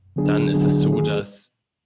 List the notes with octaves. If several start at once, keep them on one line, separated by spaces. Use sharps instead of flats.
D3 F#3 B3 D4 G#4
D3 F#3 B3 D4 G#4
D#3 A#3 F4 G#4